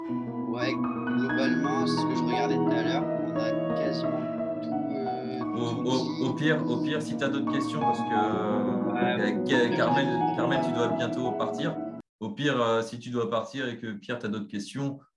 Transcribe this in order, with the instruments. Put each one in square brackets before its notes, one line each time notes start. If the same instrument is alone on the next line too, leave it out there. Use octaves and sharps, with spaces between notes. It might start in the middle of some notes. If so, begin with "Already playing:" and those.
Already playing: [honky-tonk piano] E4 B5
B2
A#3
B2
E4 C#6
B2
D#6
A#3
F#6
B2
D#4 G#6
E3
G#3 C#6
E3
D#4 A#5
E3
G#3 F#5
E3
E4 E5
E3
A#3 D#5
E3
E4 C#5
E3
A#3 D#5
E3
D#4 E5
A#2
A#3 E5
A#2
D#4 F#5
A#2
A#3 F#5
A#2
D#4 C#6
E3
B3
E3
D#4 B5
E3
B3
E3
D#4
A#2
A#3
A#2
D#4 C#6
A#2
A#3 G#5
A#2
E4 F#5
F#3
B3
F#3
E4
F#3
B3
F#3
E4 A#5
E3
B3 G#5
E3
E4 F#5
E3
B3 E5
E3
C#4 E5
E4
G#3 F#5
A#2
C#4 E5
E4